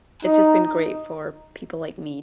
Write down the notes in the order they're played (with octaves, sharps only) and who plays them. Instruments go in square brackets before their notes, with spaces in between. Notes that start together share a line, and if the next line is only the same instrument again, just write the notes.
[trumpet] D#4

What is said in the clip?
It's just been great for people like me